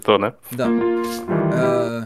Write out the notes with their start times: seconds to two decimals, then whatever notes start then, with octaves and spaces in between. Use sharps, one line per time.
0.64 A#3 F4
0.78 A#3 F4
1.28 D#3 E3 G3 A3 F4
1.62 E4 G4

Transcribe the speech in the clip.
to, ne? Da. E,